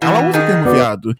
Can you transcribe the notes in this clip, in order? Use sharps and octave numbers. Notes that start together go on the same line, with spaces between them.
B2 E3
D#3 G#4 D#5
B3 F#4 D5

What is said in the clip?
Ela usa o termo viado.